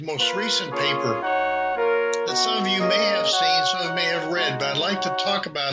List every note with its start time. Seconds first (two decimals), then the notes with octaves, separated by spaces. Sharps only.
0.18 A#3 F4 B4
0.70 A#3 C#4 F4 G#4 C#5
1.22 D#4 F#4 C#5 F#5
1.74 A#3 F4 A#4 C#5
2.27 B3 D#4 F#4
2.78 A#3 C#4 G#4 D#5
3.30 F#4 C#5 F#5
3.82 D#4 F#4 C#5 F#5
4.34 G#3 D#4 F#4
4.87 D#4 F#4 C#5 F#5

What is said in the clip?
most recent paper that some of you may have seen, some of you may have read, but I'd like to talk about